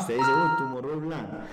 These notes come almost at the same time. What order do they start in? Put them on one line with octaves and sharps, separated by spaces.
A#5 E6 F6